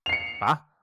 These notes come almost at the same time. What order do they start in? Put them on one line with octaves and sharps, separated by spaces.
F7 C7 C#7